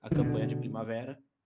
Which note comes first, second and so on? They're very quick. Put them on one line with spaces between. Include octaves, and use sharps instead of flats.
E3 D3 B2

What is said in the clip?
a campanha de primavera